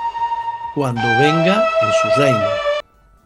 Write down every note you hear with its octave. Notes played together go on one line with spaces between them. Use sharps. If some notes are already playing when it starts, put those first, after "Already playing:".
Already playing: A#5
G5
E5
D5